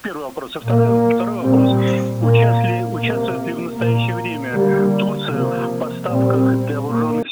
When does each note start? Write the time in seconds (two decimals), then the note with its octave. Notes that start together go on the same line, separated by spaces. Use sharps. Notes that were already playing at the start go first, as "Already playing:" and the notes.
0.63 A#2 A#3
1.41 A#2 G3 C4
2.18 A#2 A#3
2.97 C3 A#3
3.74 A#2 A#3
4.52 D3 G3 A#3
5.29 C3 F3 A#3
6.07 A#2 G3 C4
6.85 A#2 A#3